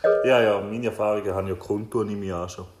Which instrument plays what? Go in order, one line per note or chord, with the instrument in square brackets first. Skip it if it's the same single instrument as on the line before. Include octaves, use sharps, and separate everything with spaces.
[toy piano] G#4 A#4 B4 C#5 D#5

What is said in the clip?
Ja, ja, meine Erfahrungen haben ja Kontur in mir auch schon.